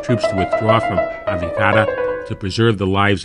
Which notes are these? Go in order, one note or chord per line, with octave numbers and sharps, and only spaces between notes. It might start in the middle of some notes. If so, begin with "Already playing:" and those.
Already playing: D5
D#5
E5
F5
E5
E5
F5
E5
D#5
D5
C#5
C#5
C5
B4
B4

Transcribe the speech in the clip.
troops to withdraw from Avdiivka to preserve the lives